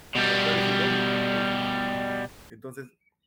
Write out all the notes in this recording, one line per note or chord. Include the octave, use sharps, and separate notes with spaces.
B2 G3